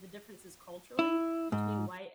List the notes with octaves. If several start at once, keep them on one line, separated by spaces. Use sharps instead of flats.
E4
G#2